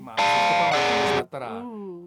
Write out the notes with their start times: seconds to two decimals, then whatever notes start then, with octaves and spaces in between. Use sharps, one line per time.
0.18 D5 F5 A5
0.72 G#4 D5 F#5